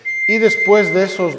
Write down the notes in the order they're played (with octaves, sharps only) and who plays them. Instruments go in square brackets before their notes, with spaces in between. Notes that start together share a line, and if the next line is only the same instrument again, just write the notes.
[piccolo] C7